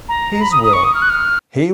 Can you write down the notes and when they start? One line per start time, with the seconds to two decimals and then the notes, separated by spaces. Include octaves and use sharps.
0.09 A#5
0.41 B5
0.52 D#6
0.63 D#6
0.73 C#6
0.84 D#6
0.94 F6
1.02 F#6
1.09 F6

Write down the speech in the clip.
his will, he